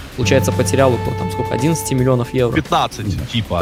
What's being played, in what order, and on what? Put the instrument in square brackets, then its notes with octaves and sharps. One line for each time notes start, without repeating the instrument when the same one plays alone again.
[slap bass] G2 F3 [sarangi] A4